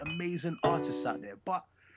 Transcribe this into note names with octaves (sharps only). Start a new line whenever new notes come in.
D#7 F#7
D3 D4 F#4 B4